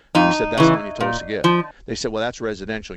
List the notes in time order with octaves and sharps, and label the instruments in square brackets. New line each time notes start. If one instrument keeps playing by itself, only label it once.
[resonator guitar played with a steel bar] F2 D#4
C#3 E3
A#2
F3